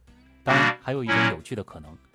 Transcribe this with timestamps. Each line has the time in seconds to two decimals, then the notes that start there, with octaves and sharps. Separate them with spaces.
0.48 B2 G3 A#3 D4 F#4
1.07 A#2 F#3 C#4 E4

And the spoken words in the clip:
当然，还有一种有趣的可能，